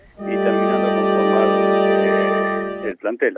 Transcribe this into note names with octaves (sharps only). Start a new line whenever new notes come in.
G3 A3 F4 G4 D5 D#5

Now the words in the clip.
y terminando con formar eh, el plantel.